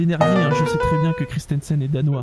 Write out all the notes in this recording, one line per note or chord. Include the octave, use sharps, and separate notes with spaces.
B2 A#3 D#5
D5
B4
A#4
B4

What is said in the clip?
énerviez, hein, je sais très bien que Christensen est danois,